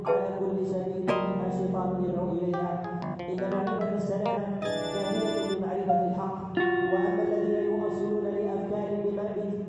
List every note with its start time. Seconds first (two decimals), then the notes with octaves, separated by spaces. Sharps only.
0.05 G#4 B4 E5 A5 C6 D6
1.08 C#2 G3 A#3 A#4 C5 D#5
2.54 G4
2.84 G#4
3.02 G1
3.19 F3
3.38 B2
3.52 E2
3.67 F#4
3.81 E5
4.26 A#3
4.62 E3 D4 G#4 D#5 A6
5.09 E4
5.89 F5
6.57 F4 F#4